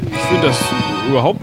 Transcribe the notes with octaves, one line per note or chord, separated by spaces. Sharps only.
C#4 E4 B4 F#5 D#6 D7
D#4 F#4 A5 D#6 G6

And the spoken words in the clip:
Ich finde das überhaupt